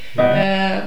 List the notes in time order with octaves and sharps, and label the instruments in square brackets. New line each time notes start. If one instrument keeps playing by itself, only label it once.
[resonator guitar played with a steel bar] E3 G3 B3 [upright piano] D#5